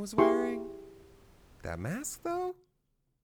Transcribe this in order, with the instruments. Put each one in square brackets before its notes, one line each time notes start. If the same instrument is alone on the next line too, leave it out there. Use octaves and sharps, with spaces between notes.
[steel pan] E4 G4 G#4 C6 C#6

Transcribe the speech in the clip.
was wearing, that mask though,